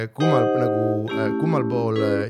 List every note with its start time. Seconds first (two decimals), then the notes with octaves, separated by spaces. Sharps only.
0.20 D#4 G4 C5 D#5 F#5
1.08 A3 C#4 E4 G4
1.96 C#4 E4 G#4 B4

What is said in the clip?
kummal nagu, kummal pool